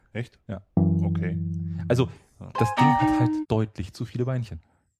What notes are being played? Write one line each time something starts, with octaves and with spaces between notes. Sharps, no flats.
F#2 E3
C5 G#5
B3 D5 G5 A#5
D#4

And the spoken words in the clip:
Echt? Ja. Okay. Also, das Ding hat halt deutlich zu viele Beinchen.